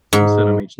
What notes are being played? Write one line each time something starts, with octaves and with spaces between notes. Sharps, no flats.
G#2